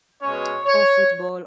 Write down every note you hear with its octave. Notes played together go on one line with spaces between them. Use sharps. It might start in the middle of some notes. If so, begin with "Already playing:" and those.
B2 G#3 C#4 C#5
C#5